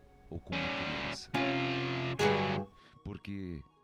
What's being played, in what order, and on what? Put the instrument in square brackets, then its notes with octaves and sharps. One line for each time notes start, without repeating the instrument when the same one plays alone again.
[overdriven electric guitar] G3 C#4
[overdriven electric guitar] C3 F4 [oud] C#4
[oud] G2 F#4 G#4 [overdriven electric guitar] D3 F#3